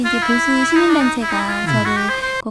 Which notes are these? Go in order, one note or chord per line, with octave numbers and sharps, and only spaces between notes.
F4
E4
D#4
D4
D#4
E4
D#4
E4
F4
E4
F#4
G4
C5
C5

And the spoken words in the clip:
이제 보수 시민 단체가 음. 저를 그